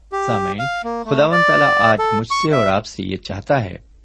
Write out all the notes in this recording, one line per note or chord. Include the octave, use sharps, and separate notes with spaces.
G4
F5
A#3
A3
D5
A4
C#6
E5